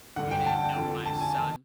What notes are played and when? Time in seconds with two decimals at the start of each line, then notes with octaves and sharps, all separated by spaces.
0.16 G2 D3 F#5
0.31 G5
0.46 A5
0.76 F2 D3
1.06 A5
1.21 G#5
1.35 D#3 A5